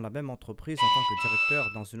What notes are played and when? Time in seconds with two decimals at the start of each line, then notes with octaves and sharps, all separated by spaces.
0.78 B5
1.18 E6